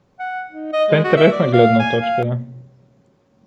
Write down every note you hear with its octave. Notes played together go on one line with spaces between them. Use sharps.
F#5
D#4
D#5
G#3
F#4
E5
D5
F5
G#5
F5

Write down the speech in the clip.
Това е интересна гледна точка, да.